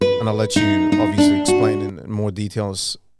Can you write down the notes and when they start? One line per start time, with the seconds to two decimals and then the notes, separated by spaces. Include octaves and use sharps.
0.01 B4
0.56 D#4
0.92 D#4
1.18 D4
1.48 F#4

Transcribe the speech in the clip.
and I'll let you obviously explain in, more details,